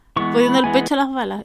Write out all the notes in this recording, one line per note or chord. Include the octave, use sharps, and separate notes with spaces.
E3 G#3 B3 C#6
B5
E3 G#3 B3 G#5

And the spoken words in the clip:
poniendo el pecho a las balas.